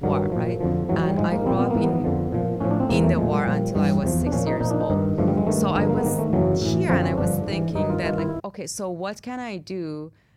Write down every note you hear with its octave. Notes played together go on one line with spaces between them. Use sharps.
G2 D#3 F#3
A#2 F3
F2 D3 F3
G#2 E3 F#3
F#3
G3
G#2 F3 G#3
A#3
A#2 F3 C4
B3
G#2 E3 A#3
B3
F2 D3 F3
A#2 F3
A2 F3 C#4
D4
C4
E2 C3 E3 A#3
A3
A#2 F3 G#3
G3
A#2 F3
G2 E3 G3
E2 C3 F3
D4
A#2 F3 C#4
D#4
A#2 F3 D#4
D4
D#4
G2 D#3
G2 D3 F3 A3
G3
G#3
G2 D#3 A3
G2 D3 F3 A#3
A#3
B3
G#2 D#3 A#3
A3
F#2 C#3 E3 F#3
A2 E3
F#2 D3 F3 C4
C#4
G2 D3 F3 D4
G#2 E3
G2 D#3 D#4
F4
G2 D#3 F4
E4